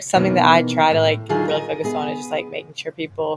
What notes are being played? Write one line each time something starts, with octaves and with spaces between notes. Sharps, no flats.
B2 D#3 E3 A#3
A2
D3 D#3 F#3 F4 G#4
A#4 D#5
B3 G#4 D#5